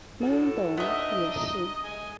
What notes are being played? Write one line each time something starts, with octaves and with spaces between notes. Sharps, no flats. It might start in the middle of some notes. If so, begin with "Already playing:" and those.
A2 F#3 A4
B3 D4 D#4 D#5 E5
G#3 G#5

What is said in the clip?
没人懂，也是。